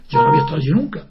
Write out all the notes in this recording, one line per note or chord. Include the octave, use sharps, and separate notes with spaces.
A#4